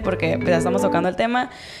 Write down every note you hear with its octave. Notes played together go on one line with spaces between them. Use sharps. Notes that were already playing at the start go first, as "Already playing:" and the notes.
G#2 A4
B3
B3 G#4
A4
B3
B4
D4 A5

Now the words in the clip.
porque ya estamos tocando el tema.